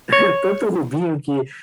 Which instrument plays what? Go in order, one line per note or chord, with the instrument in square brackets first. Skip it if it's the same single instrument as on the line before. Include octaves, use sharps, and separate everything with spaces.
[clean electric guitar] C#5